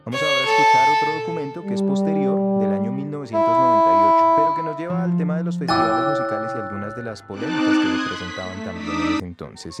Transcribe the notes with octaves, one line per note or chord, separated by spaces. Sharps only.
C#5
A4
G3
E4
F3
E4 C#5 G5 G#5 D6 E6 F#6 A6
C4 D#4 A5 D6 F#6
C6 D#6 F#6 G#6
B6
A3
D4 D#4 D5 D#6 E6 B6